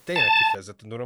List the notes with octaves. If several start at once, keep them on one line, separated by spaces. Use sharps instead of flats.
A5